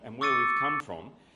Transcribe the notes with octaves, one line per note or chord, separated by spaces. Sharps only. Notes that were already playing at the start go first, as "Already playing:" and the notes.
C#6 D6 E6 A6 C#7 D#7